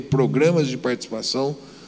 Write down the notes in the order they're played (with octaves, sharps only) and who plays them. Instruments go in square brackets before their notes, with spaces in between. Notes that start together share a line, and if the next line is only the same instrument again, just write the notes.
[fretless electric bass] D3 C4